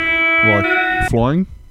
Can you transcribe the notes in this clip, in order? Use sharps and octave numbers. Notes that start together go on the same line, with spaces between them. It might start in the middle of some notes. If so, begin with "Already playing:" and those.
Already playing: E4
F#4